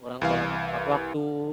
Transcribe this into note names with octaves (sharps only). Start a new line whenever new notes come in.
C2 E3 F5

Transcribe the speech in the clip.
orang sholatna tepat waktu